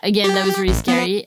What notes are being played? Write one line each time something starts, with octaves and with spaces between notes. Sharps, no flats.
G4
A1
B3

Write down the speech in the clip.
again, that was really scary